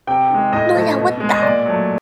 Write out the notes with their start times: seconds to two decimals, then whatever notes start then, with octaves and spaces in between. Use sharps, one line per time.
0.07 C3 G5
0.30 D#3 G#3
0.52 A2 D#5
0.75 F3 A3
0.98 B2
1.20 G#3
1.32 D#5
1.42 A#2 D5
1.66 F#3 A3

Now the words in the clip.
诺亚问道